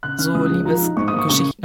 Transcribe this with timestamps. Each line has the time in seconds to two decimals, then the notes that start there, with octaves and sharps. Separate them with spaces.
0.03 C#3 F#6
0.18 C#4 F6
0.34 C#2 D#6
0.50 G#3
0.65 F3 A#5
0.82 D#4
0.97 G#2 C#6
1.08 A#3 D#6
1.18 C#6
1.29 C#3 C#6